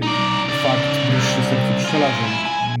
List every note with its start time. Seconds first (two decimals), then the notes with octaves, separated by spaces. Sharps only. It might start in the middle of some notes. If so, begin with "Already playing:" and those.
0.02 D#4 D5
0.49 C#3 D5
1.09 C2
1.84 F4 G#5
2.25 E4
2.45 G#5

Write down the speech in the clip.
fakt bliższy sercu pszczelarzom.